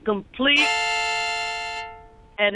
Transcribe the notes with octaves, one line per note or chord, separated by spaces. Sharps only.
A4 F5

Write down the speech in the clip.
complete and